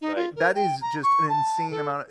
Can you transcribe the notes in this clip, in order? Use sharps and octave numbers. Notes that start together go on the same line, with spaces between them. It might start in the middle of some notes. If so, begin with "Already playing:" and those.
D#4
F4
A#4
G5
A#5
C#6
A5
A4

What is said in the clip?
Right. That is just an insane amount.